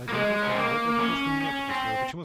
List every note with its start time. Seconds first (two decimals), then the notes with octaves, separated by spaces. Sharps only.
0.09 A#3
0.14 G#3
0.42 C#4
0.49 C4
0.56 A#3
0.99 C#4
1.41 C#4
1.70 C4